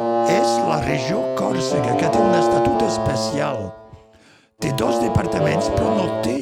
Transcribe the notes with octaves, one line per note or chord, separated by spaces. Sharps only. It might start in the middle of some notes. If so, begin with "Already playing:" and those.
Already playing: A#2
C3
C3
D3
G2
A2
A#2
A2
A2
A#2
A2
A2
G2
A2
G2
A2
A2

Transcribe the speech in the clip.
És la regió Còrsega, que té un estatut especial. Té dos departaments, però no té